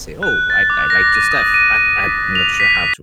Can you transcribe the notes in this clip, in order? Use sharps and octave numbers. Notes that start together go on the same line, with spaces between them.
F#6
A6
D6
A#6
D#7
D#6
D#7
B6
F7
B6